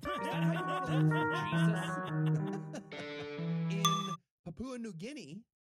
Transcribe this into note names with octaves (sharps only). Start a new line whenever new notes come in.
D5
A#4
E3
F#4
D#3
A#4
F4
E3
F#3
F#3
D#3
G3
A4 D5
E3
D6